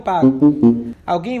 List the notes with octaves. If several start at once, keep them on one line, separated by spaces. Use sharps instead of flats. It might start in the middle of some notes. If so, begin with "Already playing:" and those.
C3
D3
A#2